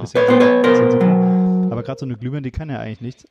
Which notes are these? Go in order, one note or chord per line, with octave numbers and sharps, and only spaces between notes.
B4 C#5
B3 C5
B4 C#5
B2 A#4 C5
F#3